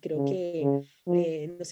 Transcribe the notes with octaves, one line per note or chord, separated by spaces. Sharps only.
C#3
C#3
F3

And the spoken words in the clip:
creo que eh, nos